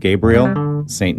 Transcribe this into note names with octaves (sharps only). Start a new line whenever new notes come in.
F2
G#3
G3
D3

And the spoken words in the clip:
Gabriel, St.